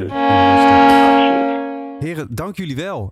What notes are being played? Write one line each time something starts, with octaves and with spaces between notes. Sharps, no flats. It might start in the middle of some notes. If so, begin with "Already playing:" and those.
A#3 C#4